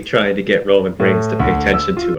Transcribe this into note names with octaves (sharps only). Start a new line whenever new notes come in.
A2
D2
E6
F4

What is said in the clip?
trying to get Roman Reigns to pay attention to